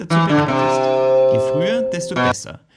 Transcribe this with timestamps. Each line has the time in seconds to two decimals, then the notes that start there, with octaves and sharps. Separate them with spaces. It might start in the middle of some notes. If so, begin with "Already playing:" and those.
0.10 E3
0.29 D3
0.48 C3
2.16 B2